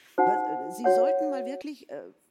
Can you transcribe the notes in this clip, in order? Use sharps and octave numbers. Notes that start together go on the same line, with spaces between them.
D#4 F#4 C5 F#5
F#4 C#5 F#5